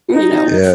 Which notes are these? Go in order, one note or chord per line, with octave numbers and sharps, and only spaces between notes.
D#4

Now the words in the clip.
You know, Yeah.